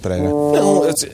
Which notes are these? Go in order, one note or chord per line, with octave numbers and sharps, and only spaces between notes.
D3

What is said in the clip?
Pereira? Não,